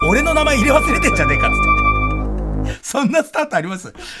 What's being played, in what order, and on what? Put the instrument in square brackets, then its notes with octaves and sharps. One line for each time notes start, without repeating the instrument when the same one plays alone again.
[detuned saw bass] G#1 [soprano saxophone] D6